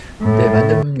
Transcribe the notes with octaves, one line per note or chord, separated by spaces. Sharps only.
A2